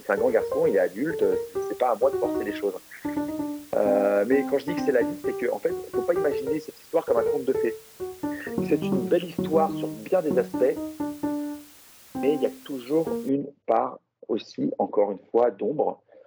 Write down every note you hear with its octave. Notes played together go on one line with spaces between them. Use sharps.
A4
A4
A#4
C5
A#4
A4
A4
A#4
G4
G4
F#4
D#4
F#4
D#4
D4
D4
D#4
D4
C4
C4
D4
C4
D4
G4
F#4
F#4
G4
A4
A#4
A#4
A4
A#4
A4
F#4
D4
A#3
F#3
D#3
G3
F#3
F#3
G3
D#3
F#3
D4
D#4
D4
D4
C4
A#3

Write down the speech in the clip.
C'est un grand garçon, il est adulte. C'est pas à moi de forcer les choses. Mais quand je dis que c'est la vie, c'est que en fait, faut pas imaginer cette histoire comme un conte de fées. C'est une belle histoire sur bien des aspects, mais il y a toujours une part aussi, encore une fois, d'ombre